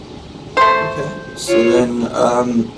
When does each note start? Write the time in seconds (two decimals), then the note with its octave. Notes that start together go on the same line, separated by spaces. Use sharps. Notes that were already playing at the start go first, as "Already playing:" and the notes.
0.57 A3 C5
1.47 F4 C#5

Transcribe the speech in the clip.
Okay. So then, um,